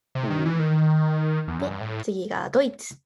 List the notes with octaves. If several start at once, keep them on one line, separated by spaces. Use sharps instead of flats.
C3
D#3
E3
D#3
E2
F#2
G2
A2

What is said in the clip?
おおで、次がドイツ。